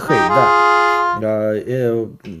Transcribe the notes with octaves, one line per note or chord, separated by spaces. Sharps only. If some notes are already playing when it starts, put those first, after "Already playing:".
D#4 G4
F4 G#4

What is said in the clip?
hate, да. Э,